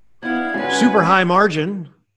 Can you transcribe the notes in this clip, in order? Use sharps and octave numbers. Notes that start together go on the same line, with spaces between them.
B3 D4 E4 F5 G#6
G2 G#3 C#4 F#4 G#4 B4 G#5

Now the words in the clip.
super high margin,